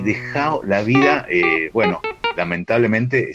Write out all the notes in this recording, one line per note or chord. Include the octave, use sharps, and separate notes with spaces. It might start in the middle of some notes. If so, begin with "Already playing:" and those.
Already playing: B2
G4
F#4
G4
G#4
A4
A#4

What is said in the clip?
dejó la vida, bueno, lamentablemente